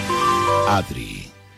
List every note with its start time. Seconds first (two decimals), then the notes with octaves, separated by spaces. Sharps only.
0.09 F4 C6
0.21 D6
0.28 C6
0.47 B4 D5 B5